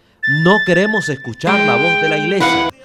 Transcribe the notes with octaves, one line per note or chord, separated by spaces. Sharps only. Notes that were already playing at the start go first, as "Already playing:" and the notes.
A6
G#3 G5
E4 B4 F5 F#5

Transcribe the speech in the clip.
No queremos escuchar la voz de la iglesia.